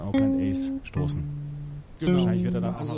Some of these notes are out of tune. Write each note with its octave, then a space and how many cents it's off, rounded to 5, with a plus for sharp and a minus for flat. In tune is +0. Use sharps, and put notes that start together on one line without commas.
C#4 -45
D3 -20
F3 +45